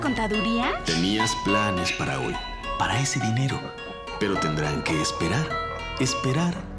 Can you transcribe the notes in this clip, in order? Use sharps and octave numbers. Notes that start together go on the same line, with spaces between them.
B5
C#5
F#4
F#5
B5
C#5
F#4
F#5
B5
C#5
F#4
F#5
A#4
C#5
A#4
E5
A#4
C#5
A#4
E5
A#4
C#5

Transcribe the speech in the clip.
contaduría? Tenías planes para hoy, para ese dinero, pero tendrán que esperar, esperar